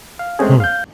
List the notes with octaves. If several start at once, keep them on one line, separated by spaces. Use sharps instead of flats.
F5
G#3 A3 C4 C#4 G#4
F5 G6